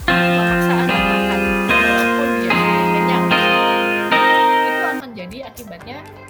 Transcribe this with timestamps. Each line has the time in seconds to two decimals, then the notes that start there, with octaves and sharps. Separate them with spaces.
0.08 F3 C4 F4
0.89 G3 C4 F4 G#4
1.69 A#3 F4 C5 D#5
2.50 F3 G#3 C4 D#4 G#4
3.31 G#3 C4 F4 A#4 D#5
4.12 C4 D#4 A#4 D#5